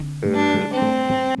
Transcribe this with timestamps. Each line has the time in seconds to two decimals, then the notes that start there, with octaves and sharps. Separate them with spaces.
0.34 D4
0.73 C4